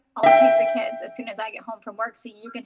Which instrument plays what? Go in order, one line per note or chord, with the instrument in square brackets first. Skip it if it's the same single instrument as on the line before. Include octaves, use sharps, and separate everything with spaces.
[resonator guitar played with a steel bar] E5 G5